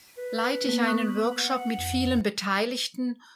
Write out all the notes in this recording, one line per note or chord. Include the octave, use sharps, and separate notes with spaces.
B4
A#3 B3
C#6 D#6 F#6
F#5
F2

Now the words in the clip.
Leite ich einen Workshop mit vielen Beteiligten